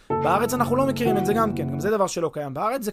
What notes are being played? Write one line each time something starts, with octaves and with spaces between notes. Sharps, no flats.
F#1 A4
F#1
F#1
F#1
E3 F#4
F#1
F#1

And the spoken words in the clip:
בארץ אנחנו לא מכירים את זה גם כן, גם זה דבר שלא קיים בארץ, זה